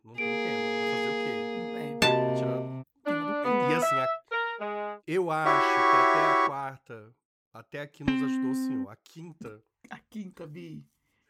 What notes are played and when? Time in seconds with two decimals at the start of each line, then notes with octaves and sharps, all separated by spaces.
0.18 A#3 G#4 D7
2.02 C3 F#4 G4 D#5 A5
3.06 D4
3.45 B3
3.82 E5
4.31 A#4
4.60 G#3
5.45 E4 F#4 G4 C#5 E5 C#6
8.08 C4